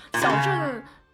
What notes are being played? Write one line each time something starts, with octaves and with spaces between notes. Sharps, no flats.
A#2
C3
C#3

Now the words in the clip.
小镇